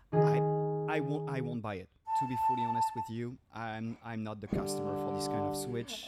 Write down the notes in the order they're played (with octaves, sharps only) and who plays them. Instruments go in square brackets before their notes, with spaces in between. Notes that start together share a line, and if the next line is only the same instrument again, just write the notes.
[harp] D#3 G#4
[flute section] A5
[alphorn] D3 [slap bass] G3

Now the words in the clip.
I I won't I won't buy it. To be fully honest with you, I'm I'm not the customer for this kind of Switch.